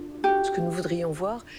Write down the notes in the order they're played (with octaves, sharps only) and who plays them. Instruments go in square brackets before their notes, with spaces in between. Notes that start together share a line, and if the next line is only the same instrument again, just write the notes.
[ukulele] F#4 G4